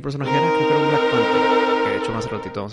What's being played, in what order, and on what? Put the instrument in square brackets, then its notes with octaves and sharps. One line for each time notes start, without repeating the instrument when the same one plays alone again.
[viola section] C4 D#4 A#4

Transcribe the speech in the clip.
personaje era? Creo que era un Black Panther. Que de hecho más ratito vamos